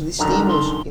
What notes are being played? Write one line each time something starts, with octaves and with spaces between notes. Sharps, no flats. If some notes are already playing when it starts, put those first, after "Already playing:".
F#2 D3 D#3 A#5
C6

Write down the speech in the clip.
estímulos que